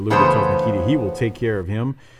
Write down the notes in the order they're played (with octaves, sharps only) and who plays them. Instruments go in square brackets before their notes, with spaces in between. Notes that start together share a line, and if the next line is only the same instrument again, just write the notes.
[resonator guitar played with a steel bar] C#3 E3 A3 B3 C#4 C5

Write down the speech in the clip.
Luger tells Nikita he will take care of him,